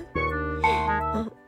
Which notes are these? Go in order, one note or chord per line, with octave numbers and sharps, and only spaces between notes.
D#2 A#2 B4 C#6
D4
A3 F#5 A5 C6 C#7
G#3 A5
E5